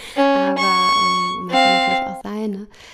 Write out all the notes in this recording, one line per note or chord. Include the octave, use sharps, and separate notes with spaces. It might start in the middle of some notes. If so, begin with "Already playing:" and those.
C#4
C#6
C4 F5